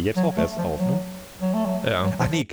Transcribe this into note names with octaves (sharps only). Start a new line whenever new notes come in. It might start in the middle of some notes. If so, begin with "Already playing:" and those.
F#3
A3
F3
F#3
F#3
A3
F#3
F#3
F3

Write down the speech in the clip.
jetzt auch erst auf, ne? Ja. Ach nee,